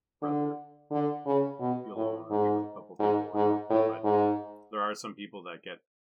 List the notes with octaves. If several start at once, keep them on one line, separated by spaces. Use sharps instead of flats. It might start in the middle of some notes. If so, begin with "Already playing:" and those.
D3
D3
C#3
B2
A2
G#2
G#2
G#2
A2
G#2